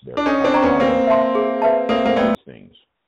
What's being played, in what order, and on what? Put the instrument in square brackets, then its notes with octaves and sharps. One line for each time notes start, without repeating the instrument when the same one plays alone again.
[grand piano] D4
[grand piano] C#4 D#4 [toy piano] A4
[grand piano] C4 D4
[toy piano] D5 G5 A#5 C#6
[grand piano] B3 C#4
[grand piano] A#3 C4 [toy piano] B4
[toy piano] E5 A5 C6
G#4
B4 E5 A5
[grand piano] A#3 C4 [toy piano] A4
[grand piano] A#3
[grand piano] A3 B3 [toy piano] D5 G5